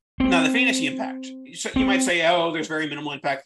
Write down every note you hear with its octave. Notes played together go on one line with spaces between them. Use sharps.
C4
C4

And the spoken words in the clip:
now the fantasy impact. So you might say, oh, there's very minimal impact.